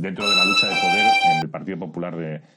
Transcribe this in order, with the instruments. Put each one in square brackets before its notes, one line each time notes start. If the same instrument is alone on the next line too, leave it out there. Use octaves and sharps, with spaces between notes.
[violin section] E6
G5